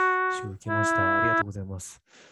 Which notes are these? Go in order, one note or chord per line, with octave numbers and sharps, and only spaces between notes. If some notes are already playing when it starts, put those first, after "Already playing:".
Already playing: F#4
E4